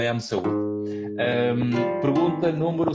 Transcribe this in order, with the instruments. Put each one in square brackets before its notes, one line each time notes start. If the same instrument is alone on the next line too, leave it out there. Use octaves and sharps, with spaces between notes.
[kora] G#2
[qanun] F3 G3 F4
D#3 E3 C4